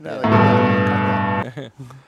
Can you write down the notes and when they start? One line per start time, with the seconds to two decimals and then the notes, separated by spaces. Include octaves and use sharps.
0.24 A2
0.32 G2 B2